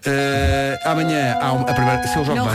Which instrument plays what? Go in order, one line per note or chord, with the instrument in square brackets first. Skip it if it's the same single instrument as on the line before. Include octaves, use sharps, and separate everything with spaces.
[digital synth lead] F5
[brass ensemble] C3
B3 F#5
[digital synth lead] G#5